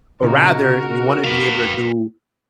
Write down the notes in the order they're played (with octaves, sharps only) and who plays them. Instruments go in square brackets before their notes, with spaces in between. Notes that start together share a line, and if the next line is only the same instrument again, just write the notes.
[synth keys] A#2 C#3 D#4 [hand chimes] C4 A#5 [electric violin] F#4 A#4
[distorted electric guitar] B4 F5